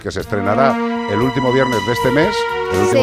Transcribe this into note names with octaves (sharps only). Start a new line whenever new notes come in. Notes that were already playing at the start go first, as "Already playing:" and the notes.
A#3
B5
B5
A#4
F#4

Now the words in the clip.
que se estrenará el último viernes de este mes, el último